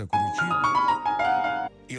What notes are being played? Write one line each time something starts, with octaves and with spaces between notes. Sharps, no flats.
G#5
F6
D#6
C#6
B5
A#5
G#5
F5
F#5
F5